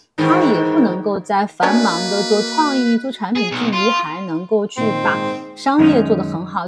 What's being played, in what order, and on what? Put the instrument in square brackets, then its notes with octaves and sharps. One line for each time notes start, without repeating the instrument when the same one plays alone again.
[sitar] G#2 D#3 E3
[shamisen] A3 C#4 D4 [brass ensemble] A#3 [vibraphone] F#4 D#5 [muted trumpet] B4
[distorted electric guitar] G#4
B1
F4
[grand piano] A#2 D#3 [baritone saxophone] C4
[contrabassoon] G#2
[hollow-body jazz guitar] F#2 D#3 G#3 A3 C#4 D#4